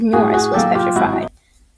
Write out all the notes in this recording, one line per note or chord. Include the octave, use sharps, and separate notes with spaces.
A2 F#4 G#4
F#4 G#4
F#3 A#3 G4 A4
F4 G4
G#1 E4 F#4